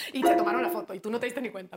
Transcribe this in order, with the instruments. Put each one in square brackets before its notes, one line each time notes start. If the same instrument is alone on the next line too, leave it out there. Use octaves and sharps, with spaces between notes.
[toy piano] E4 G#4 C5 F5 [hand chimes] F4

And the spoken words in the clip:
y te tomaron la foto y tú no te diste ni cuenta.